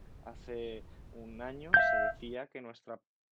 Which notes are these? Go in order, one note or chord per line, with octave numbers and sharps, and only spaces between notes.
E5 F5 G6